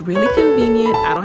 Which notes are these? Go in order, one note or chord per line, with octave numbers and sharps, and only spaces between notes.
C#5
B4
A4
A4
B5
A5